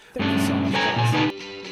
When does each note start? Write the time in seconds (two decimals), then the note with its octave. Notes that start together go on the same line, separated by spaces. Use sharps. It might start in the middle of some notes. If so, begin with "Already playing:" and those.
0.19 G2 A3 C#4 D4
0.74 A4 B4 C#5 G5 G#5 A#5
0.96 A#2 G#5
1.13 D3 D#4 B4 D5 A5